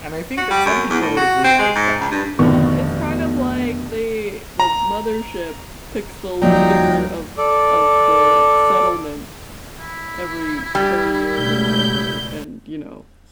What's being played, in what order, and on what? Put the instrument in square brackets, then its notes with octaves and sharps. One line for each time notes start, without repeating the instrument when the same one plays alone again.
[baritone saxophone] F#4
G3
F#2
E2
A2
F#4
C4
G#3
G#2
C#2
G2
[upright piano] F1 B2 D3 D#3 D4 C#6
[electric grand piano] A#5
[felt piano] D#1 F3 D5 [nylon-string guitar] F#3 [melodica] D#4 G5 A#5
[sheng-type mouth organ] A4 D5
[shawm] E4
[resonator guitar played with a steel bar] G3
[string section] C#2 G6 [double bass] B2 A3